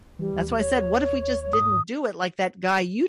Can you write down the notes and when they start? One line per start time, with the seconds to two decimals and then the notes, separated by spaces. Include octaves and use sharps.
0.19 E3 G3
0.33 D#2
0.59 C#5
1.53 G#2 D#6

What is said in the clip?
That's why I said, what if we just didn't do it like that guy you